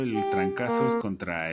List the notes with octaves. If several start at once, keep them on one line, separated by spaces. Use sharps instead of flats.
G4
A#3